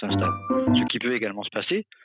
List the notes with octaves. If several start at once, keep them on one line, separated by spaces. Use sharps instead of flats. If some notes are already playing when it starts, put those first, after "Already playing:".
G2
D6
C4
B1